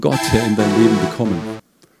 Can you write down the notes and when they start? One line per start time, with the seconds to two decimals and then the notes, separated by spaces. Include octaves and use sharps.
0.11 E4 G5 A5 G#6 C7
0.59 E3 A3 E4 F#4
1.25 A2